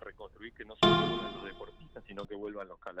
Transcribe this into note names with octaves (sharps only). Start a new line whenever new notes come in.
F4